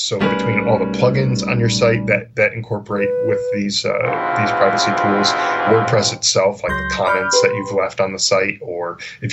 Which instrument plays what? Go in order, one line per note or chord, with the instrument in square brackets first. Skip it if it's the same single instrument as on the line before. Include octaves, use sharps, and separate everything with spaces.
[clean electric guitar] B1 G3 A3 C#4 A#4 B4
[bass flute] B4
[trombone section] A#1 D#2 B2 E3 C4 F4
[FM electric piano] C#2 F#3 C6 G6 A#6
D5 B5 F6 G6
G4 B4 C6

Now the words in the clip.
So between all the plugins on your site that that incorporate with these uh, these privacy tools, WordPress itself, like the comments that you've left on the site, or if